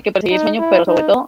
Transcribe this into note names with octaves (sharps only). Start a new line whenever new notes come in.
D#4
E4
D#4